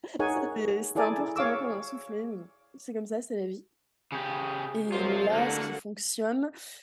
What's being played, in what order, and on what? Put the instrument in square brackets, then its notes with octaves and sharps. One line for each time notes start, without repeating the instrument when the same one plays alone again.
[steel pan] D#4 G#4 A#4 C#5 F#5 G#5
E4 G#4 A4 D5 G#5 A#5
C#5 F5 D6 E6
[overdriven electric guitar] C#3 G4 [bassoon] G#4
[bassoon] C2 [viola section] F#3 A3 [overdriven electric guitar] F4 C5
[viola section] D3 F#5 [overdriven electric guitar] A3 A#3